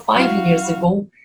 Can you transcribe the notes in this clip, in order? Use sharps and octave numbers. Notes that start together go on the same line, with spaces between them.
F#3 C#4 E4 F#4 F5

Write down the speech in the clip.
five years ago